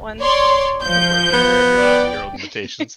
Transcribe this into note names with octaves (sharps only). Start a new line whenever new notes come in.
C#5 D5 C6
F3 G6
B3
D5 G5